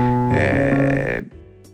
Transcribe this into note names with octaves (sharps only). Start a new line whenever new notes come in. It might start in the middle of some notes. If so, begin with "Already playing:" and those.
Already playing: B2
G2
C#3
C#3